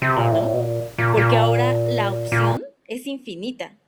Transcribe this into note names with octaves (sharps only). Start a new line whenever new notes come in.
C3
A#2
A2
A#2
A2
B2
A#2
A#2
A#2
A#2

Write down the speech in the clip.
Claro. ¿No? Porque ahora la opción es infinita.